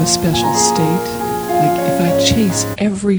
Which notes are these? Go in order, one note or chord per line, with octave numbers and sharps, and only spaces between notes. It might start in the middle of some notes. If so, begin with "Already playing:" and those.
Already playing: A#2 F3
A#2 G#5
A#5
G#4 G#5
A#2 A#4 A#5
F3 G#4 G#5
G#5
F4 F5
F3
C#4 C#5
G#2 C#4 C#5
G#2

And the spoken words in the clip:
a special state. Like, if I chase every